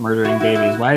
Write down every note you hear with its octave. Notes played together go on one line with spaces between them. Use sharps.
E4 F#4
E4 F#4
E4 F#4
F#4